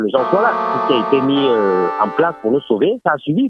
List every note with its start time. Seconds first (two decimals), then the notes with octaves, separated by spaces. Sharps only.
0.16 F3 F#3 A3 A#3
1.35 C4 D4 G4 A4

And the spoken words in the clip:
les gens soient là. Tout ce qui a été mis euh, en place pour nous sauver, ça a suivi